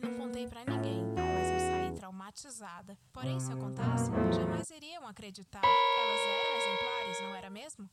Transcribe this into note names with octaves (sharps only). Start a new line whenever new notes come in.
A#3 B3
A2 C#4 F4
E2 F#4
C3
F#2 B2 A#3
E2 A2 F3 F#3 A3
A#4 C#5 B5